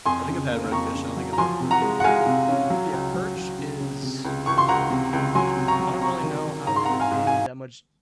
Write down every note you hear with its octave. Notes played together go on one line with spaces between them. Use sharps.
F2 G#5 C6
C#3
A#3
F2 A#5 C#6
C#3
F#3
A#5
F3 G#5 C6
C3
F#5 A#5
G#3
F#5
G#3 F5 G#5
C3
C#4
F#3
C#2
F#3
F#3
C#3
C#3
C3
C#2
C#2 C#6
C6
C#2 F#5 A#5
C3
C#2
F#3 G#5 C6
C3
A#5 C#6
F#3
C3 A#5 C#6
D#3
D#3
G#2 A#5
C6
F#5 A#5
C4
F5 G#5
G#2
G#5